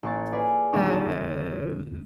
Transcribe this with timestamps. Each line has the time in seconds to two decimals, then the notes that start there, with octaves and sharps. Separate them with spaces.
0.03 A1 A#3 C#6 A6
0.32 F4 G#4 B4 D5
0.72 D#1 A#1 A#3 D4 C#6 D6
0.92 A5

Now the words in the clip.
Euh...